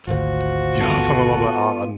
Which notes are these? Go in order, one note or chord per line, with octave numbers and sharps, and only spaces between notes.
G#1 D2 F3 F#4
B3 F4 A4